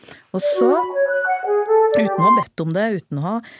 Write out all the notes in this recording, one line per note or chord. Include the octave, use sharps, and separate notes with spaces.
D5
F#4
B5
C#5
F#6
F#5
G#4
A4
D5
G4
C6